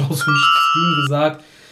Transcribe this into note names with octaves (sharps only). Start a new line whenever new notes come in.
F6
D6
F7
E6